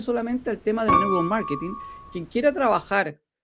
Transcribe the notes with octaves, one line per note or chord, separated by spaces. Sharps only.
C#6 D6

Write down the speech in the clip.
solamente al tema del network marketing, quien quiera trabajar